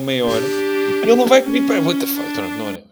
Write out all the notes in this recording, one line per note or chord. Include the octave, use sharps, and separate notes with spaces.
D4 G4
C#4
D4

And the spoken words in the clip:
maior. Ele não vai comer. Pá, what the fuck? Pronto, não é.